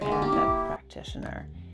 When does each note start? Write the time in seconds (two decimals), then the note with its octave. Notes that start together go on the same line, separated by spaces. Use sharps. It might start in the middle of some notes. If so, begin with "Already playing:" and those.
0.01 G#3
0.12 A#3
0.22 G4
0.32 E4